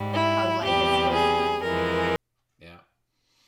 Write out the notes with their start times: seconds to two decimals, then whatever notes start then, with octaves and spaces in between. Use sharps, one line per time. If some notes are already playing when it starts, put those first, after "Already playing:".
Already playing: G#2 G3
0.14 E4
0.63 E2 C3 G3 G4
1.13 G#4
1.63 F2 E3 G#3 A#4